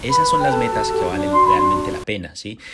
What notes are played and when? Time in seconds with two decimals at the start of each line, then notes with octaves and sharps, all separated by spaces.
0.09 B4 B5
0.30 B4
0.40 G5
0.50 A4 A5
0.70 F#4
0.91 G4
1.12 D4
1.32 F#4 C6
1.44 B5
1.53 D4 C6
1.73 F#4